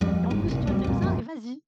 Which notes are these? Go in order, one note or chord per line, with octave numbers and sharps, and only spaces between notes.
F2 G3
F#1 G#2
C2 A#2
C2 B2 G3
F2 A#2
A#1 F#2 A#2